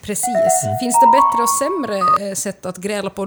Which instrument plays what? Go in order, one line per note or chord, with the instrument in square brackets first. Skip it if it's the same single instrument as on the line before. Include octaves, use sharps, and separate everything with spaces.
[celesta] F#5
E5
F#5
A#5
B5
C#6
C#6
D#6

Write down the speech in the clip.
Precis. Finns det bättre och sämre eh, sätt att gräla på?